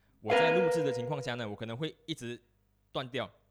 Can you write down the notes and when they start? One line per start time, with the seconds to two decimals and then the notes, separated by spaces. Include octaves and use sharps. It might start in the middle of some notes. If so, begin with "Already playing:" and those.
0.30 A#4 B4 F5